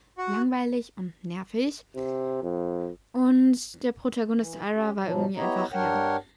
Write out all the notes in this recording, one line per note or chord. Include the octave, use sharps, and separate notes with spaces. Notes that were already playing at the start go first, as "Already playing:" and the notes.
F#4
C3
F2
E3
C#4 G4
G#2 B2 F3 F#3
B3 E4 G4 C#5 D#5 A#5
G2 D4 A#4 C#5 F#5 G5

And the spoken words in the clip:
langweilig und nervig. Und der Protagonist Ira war irgendwie einfach, ja,